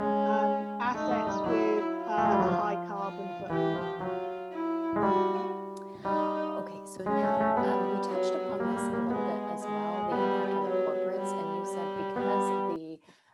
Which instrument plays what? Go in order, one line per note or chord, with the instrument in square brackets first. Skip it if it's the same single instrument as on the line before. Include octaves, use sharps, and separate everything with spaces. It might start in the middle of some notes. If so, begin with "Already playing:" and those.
Already playing: [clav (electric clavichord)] G#3 [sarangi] C#4
[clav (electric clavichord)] A3 [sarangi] D#4
[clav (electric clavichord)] A3
G3
[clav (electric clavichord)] F#3 [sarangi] E4
[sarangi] F4
[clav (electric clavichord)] A3
G#3
G3
F#3
F3
[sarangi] F4
[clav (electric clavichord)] E3 [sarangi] G4
[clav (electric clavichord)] F3
[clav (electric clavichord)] F#3 [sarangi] F4
[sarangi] E4
[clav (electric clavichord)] G#3
[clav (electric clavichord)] G3 [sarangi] F#4
[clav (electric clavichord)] G3 [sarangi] D#4
[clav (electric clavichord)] G#3 [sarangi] C#4
[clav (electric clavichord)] A3
A3
[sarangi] G3 [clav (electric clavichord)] B3
[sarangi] F#3
[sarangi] G3 [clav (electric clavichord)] A#3
[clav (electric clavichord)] A#3
A#3
[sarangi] G#3 [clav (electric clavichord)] B3
[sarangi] G#3
[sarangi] G3 [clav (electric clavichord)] B3
[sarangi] F#3
G3
G3
[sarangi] G3 [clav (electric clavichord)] B3